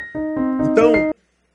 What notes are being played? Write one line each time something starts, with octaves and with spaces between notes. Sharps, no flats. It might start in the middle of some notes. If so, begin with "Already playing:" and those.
Already playing: A#6
D#4
C4
D#4
D#4
C7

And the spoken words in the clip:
Então,